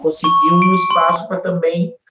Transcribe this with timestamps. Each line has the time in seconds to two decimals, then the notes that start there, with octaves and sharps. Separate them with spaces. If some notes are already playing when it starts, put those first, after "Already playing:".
0.24 C#6
0.62 D7
0.91 C6